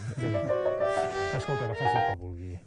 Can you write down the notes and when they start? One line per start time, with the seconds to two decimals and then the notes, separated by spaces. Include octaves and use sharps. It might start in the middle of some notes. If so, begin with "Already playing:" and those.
0.18 E4
0.34 D5 E5
0.49 F#4 C5 D5
0.65 C#5 D#5
0.80 G4 D5 E5
0.96 E5 F#5
1.12 G4
1.44 G#4
1.76 A#4
1.85 F#5 G#5
1.96 F5 G5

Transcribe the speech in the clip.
Bé. Escolta, que faci el que vulgui.